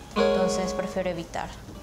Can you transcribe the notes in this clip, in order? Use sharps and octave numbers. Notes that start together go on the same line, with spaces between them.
G#3 F#4 A#4 C#5